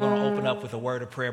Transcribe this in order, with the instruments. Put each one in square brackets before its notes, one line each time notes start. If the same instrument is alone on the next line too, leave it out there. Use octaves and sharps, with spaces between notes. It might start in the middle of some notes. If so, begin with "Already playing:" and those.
Already playing: [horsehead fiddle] G#3